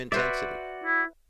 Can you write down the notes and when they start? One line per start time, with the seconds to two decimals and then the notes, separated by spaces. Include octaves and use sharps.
0.12 F#4 B4 C5 D5 E5
0.84 E4